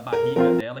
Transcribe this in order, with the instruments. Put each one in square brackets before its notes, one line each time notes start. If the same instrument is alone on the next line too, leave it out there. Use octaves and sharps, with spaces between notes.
[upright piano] A#4
[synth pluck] F3 C4 F4 [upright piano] A#4